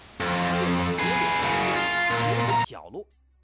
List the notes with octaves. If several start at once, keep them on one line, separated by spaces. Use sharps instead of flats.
F2
G#4 B4
F#2 C#3
F4
A#2
C2 A#5